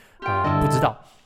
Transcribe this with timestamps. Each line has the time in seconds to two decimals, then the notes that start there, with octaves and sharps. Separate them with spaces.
0.22 F4 G4 G5
0.44 G2 D3 E4 A4 D#5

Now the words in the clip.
呃不知道。